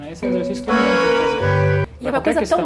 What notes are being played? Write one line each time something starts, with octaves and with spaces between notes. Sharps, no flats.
B3 B4 C#5
A#3 C#4 B4 C#5 F#5 E6 F#6
A#4 F#6
G2 D3 G4 B4 C#5